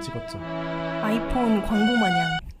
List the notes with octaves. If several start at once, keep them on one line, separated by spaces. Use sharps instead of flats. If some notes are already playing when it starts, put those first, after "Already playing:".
Already playing: E4
E3 C#4 E4
E4
F#5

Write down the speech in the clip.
찍었죠. 아이폰 광고 마냥